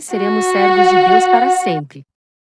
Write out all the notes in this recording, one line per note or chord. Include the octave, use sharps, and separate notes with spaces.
F#4